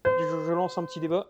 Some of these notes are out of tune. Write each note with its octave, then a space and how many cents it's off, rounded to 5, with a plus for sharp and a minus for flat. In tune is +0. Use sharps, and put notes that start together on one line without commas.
C5 -35